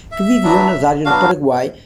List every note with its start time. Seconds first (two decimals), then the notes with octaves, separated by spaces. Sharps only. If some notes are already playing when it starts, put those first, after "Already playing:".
0.11 E5
0.43 F#3 B3 D4 F#4
1.05 F#3 B3 D4 F#4 F5